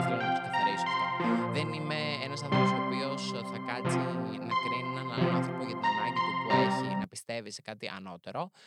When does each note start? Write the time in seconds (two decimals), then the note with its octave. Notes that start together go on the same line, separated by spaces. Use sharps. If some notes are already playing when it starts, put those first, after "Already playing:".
Already playing: C3 F3 F5
0.20 G5
0.53 A#5
0.86 C6
1.20 A#2 F3
2.52 C3 G3 C6
3.85 C3 F3
4.51 C6
5.17 C3 F3
5.84 A#5
6.16 C6
6.50 C3 G3 A#5